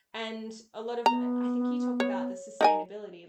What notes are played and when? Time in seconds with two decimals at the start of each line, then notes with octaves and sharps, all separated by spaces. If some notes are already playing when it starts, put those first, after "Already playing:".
1.06 B3 A#5
2.00 C#5
2.61 D#4 A#4 G#5